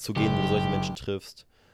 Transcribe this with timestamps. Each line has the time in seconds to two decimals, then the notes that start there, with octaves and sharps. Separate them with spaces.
0.16 F#1 G4